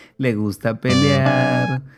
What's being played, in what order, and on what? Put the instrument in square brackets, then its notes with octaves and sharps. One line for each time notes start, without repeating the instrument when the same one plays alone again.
[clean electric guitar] G2 [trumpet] D5
[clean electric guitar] B1 D4 F5 [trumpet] G#5